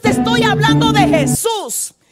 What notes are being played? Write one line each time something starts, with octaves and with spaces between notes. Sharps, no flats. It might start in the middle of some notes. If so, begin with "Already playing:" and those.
D2 B3
D2
D3
D3
D2 D4
D2 B3
D3 D4
D3 B3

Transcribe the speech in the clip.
te estoy hablando de Jesús